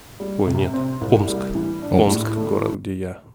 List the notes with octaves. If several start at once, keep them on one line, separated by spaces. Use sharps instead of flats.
G3
C3
C4
C2
G3
E3
D4
A2
A3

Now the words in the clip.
Ой, нет, Омск. Омск. Омск, город, где я.